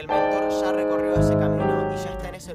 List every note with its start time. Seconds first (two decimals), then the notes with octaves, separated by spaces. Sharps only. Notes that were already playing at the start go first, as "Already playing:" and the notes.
0.09 G#2 D5 G5 A5
1.16 G#1 E4
1.57 F#3 G4